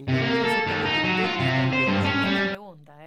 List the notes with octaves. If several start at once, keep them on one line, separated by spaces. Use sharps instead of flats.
C3
A#3
A4
D#2
D#4
F#3
F4
C3
C5
G2
C#4
G3